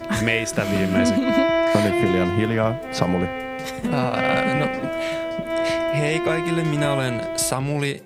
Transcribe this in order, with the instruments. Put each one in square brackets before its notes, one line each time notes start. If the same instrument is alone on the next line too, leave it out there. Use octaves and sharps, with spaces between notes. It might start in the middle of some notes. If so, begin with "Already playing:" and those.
Already playing: [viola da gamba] E4
E4
E4
E4
F4
E4
C4
B3
C4
E4
E4
F4
E4
E4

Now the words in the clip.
meistä viimeiseksi. No niin, Filian hiljaa. Samuli. Ää, no, hei kaikille, minä olen Samuli